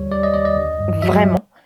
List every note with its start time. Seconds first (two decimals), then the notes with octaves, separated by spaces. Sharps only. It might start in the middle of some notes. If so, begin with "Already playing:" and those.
Already playing: D#2 D3 G3 C#5
0.11 G3 D5
0.23 D#5
0.34 D#2 D5
0.45 D#5
0.57 D3
0.79 G2
1.02 F#3 E5